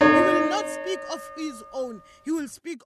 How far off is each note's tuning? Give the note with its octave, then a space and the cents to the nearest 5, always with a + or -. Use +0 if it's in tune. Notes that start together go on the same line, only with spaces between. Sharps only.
D#4 -40 C#5 +0